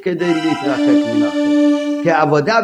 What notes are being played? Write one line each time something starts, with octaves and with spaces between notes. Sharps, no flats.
F5 G5 B5 E6
D4 D5